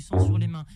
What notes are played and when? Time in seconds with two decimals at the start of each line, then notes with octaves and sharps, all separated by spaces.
0.13 F#2
0.22 G#2
0.31 A2